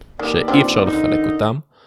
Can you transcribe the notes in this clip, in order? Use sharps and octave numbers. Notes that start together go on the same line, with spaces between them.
D#2 D#3 B3 D5
C4 D4 F4
D3 D#3 D#4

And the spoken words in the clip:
שאי אפשר לחלק אותם,